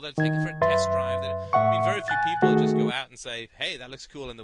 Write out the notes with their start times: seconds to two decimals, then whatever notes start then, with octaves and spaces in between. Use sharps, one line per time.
0.18 D#3 G#6
0.61 F#2 B4 E5 C6 A6
1.53 A2 E5 F#5 C#6
2.08 G#5 F#6 A6
2.42 D#3 A3 F#4 G#4